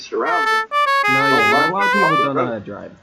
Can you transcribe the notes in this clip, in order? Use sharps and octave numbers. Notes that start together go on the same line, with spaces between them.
A#4
A4
A4
D5
C#5
G#4
A4
G#4
A4
B4
C5
D5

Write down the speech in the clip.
surroundings. No, Don't yeah, a lot of people people off the don't know how to drive.